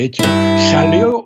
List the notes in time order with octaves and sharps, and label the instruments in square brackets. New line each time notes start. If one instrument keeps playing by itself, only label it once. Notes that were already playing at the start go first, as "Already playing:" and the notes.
[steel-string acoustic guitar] G2 E4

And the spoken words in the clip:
hecho, salió